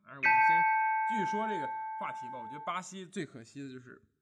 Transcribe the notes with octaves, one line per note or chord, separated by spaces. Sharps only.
A5 G6 B6 C#7 D#7